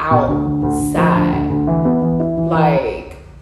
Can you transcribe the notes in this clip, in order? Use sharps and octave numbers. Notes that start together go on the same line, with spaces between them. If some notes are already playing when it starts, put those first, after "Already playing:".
B2
D2
D3
D2
D2
F3
D2
D2
D2
E3
B3
E3
E4
E3
E3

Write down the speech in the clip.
outside. Like,